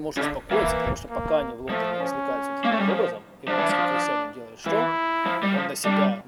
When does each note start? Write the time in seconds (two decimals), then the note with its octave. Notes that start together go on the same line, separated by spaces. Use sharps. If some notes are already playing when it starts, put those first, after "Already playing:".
0.17 C#3
0.22 D3
0.51 E3 A#3
1.10 A#3
1.69 F3 A3
2.00 C#4
2.64 A#3
2.72 A3
2.80 G3
2.88 F3
3.48 F3 D4
3.59 E3
3.69 F3
4.66 E3 E4
5.26 F3
5.43 G3
5.55 F3
5.85 G3 D4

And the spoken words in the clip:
может успокоиться, потому что пока они в Лондоне развлекаются вот таким вот образом, ирландский крестьянин делает что? Он на себя